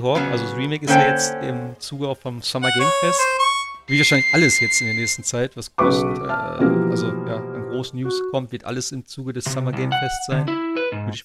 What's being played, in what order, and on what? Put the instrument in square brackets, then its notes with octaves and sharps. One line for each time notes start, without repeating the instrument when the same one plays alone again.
[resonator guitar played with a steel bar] C#3 F#3 B3
D3 A#3 C#4 C5 G5 A5
[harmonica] F#5
C#5
C5
C#6
[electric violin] C7
[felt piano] B1 C#3 B4 C#6 D6
E5 A5 F6
B2 E3 F3 G3 A#3 A#4
F#4
[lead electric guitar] C3
C2
F#5
D3
E4
B4
G#2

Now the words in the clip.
Hawk. Also das Remake ist ja jetzt im Zuge auch vom Summer Game Fest. Wie wahrscheinlich alles jetzt in der nächsten Zeit, was größtenteils, also ja, an großen News kommt, wird alles im Zuge des Summer Game Fest sein, würde ich